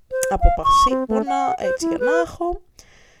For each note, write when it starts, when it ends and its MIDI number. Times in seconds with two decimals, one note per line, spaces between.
0.11 0.30 72
0.40 0.55 77
0.64 0.86 85
0.90 1.04 60
1.08 1.22 57
1.27 1.54 78
1.62 1.75 72
1.81 1.98 64
1.99 2.21 71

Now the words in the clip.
από πασίπονα, έτσι για να έχω.